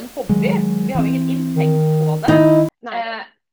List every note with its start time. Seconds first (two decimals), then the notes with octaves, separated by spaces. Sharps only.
0.29 D#3 F#3 G#3
0.95 E3 C4
1.55 D#3
2.28 D#3 D#4 E4